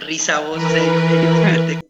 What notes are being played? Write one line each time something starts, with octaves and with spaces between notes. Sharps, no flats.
E3 A#4 B4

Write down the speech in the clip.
risa, vos, o sea, yo me, yo me entretengo